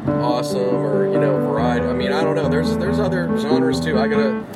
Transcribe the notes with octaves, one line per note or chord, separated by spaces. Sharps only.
D3
D3
G3
D3
G3
D3
B3
E2
B3
G3
D3
E2
A3
E2
E2
A3
C3
E2
A3
A3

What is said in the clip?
awesome or you know variety. I mean, I don't know. There's there's other genres too. I gotta